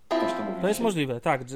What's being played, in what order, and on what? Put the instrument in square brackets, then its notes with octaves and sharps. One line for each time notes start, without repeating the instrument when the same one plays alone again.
[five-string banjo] F3 C4 E4 C5 E5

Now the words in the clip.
Ktoś to mówił To jest dzisiaj. możliwe, tak.